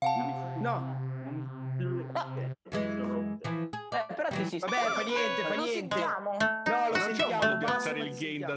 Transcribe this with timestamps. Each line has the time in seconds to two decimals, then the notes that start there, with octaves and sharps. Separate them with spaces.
0.02 C3 F5 F#5 A5
2.72 F#2 E3 G#3
3.44 E3 F3
3.73 G#4
3.92 D5
4.31 E3 F#3 G3
4.68 D6
5.11 B4 C#5
5.91 G#3
6.40 A3
6.66 D#4
6.95 F#4
7.19 E5
7.42 A3
7.68 B3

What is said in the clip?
Non mi funziona. Non mi funzionano le cuffie. Si sono rotte. Eh, però ti si vabbè, fa niente, fa niente. sentiamo? No, lo non c'è un sentiamo. modo di alzare il gain sentiamo.